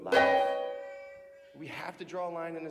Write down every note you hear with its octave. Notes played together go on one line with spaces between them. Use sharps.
B4 C#5 D#5 G5